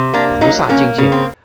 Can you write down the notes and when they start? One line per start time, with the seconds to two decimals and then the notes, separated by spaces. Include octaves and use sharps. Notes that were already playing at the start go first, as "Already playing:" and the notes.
Already playing: C3
0.14 A#3 D4
0.41 F#3 D#4
0.69 A#3 C#4
0.98 C#3
1.12 C4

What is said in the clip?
菩萨境界